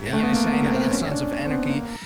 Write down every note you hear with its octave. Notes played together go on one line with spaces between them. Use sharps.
A3
B3
A#3
B3
B3
C4
C#4
D4
C4
B3
A#3